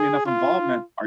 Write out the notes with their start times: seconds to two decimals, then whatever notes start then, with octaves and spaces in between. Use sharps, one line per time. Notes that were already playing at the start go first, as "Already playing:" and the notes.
Already playing: G#4
0.26 F4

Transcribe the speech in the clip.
to be enough involvement. Are